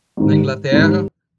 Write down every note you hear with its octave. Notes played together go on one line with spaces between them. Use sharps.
G#2 D#3 G3
G#2 D#3 G3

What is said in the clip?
na Inglaterra